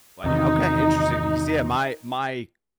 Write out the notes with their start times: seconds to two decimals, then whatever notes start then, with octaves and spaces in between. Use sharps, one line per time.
0.24 E2 C3 D#3 D#4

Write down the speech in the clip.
Okay, interesting. Because yeah, my my